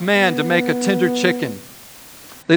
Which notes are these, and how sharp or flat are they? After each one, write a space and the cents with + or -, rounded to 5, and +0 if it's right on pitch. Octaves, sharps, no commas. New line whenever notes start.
B3 -10